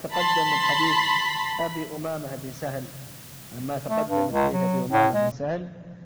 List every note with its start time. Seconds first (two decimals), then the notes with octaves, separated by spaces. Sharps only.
0.12 A5 B5 C6
3.89 A3
4.08 G2
4.33 C#2
4.53 F#3
4.91 A2
5.14 G#3